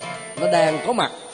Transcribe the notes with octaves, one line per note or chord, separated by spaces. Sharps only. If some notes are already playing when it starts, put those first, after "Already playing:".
F3 A#3 E4 F4
A3
F3 D#4 D#5
B4 D#5 E5 F#5
A3 A#3 F#4 B4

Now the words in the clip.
nó đang có mặt